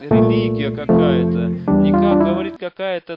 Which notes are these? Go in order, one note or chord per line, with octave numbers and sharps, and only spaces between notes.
C2 A#2 A3
F2 C3 F3 A3
E2 E3 G3 D4
F4
D4
E4